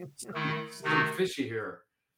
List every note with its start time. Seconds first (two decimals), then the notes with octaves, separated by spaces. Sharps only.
0.34 D#3 A3 E4
0.83 C3 D#3 A3 D#4 F#4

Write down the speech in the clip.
something's fishy here.